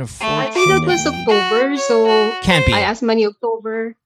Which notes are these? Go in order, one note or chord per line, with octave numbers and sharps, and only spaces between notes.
A3
D6
G5
F#4
C#5
F#4
C5